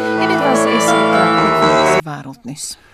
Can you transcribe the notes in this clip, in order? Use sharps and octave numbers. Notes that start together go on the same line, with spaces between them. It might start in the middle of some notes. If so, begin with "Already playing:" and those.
Already playing: A2 B4
E3
A2 D5
C#5
E3 D5
A2 F5
E3 E5
D#2
D#2
F#3